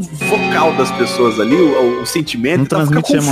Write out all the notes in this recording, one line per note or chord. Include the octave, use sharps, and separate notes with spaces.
C3 F#3 A3 G#4 G5 D#7
C#4 A#5 D6
C#5 C#6
A4 B4 G5 C6 A6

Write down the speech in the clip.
vocal das pessoas ali, o, o sentimento, tá, fica confuso.